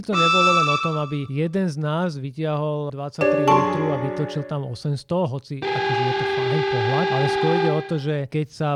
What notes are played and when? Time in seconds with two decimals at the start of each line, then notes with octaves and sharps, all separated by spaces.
0.13 D6 E6
3.21 D4 G4 G#4 C#5
3.48 F#2 F#3 G#4 A4 A5 C6 C#6 D7
5.63 G4 G#4